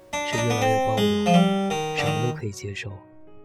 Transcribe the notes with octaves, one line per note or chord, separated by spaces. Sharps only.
D4
D#4
D4
B3
C4
G#3
F3
G3
D#3
D3
D#3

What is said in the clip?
是越来越包容，什么都可以接受。